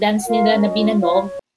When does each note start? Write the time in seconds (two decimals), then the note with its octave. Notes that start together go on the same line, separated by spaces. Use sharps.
0.16 F#5
0.26 F4 A#4 F5
0.51 C#4
0.63 D#5
0.76 F4
1.01 F4 C#5 F5